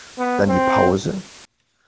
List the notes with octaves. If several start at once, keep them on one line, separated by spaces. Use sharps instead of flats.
B3
C4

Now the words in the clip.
dann die Pause,